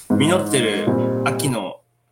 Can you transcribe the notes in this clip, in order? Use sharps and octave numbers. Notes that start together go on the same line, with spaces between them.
G#2 E3 G#3
A#2 G3 C4